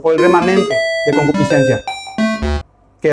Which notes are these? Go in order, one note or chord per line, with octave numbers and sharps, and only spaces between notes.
F4
A#3
G#4
E5
D4
G3
C5
G5
A3
D2